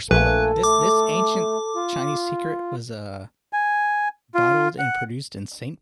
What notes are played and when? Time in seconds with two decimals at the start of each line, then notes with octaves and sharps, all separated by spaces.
0.11 A#1 A3 A#3 A4 B4 G#5
0.63 A3 D6
1.76 F4
3.53 G#5
4.34 F4
4.79 F#5